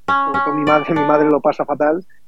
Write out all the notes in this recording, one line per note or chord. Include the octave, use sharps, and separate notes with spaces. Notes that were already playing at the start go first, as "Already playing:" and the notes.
C#4
C#4
D5
D4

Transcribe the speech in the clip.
Sobre todo mi madre, mi madre lo pasa fatal.